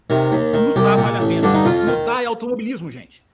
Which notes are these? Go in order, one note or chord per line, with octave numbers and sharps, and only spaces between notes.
C3 D#3
D#2
D#3
C2 G4
A#2
A1
G2 D3 D4
D#4
F2 F4
D#3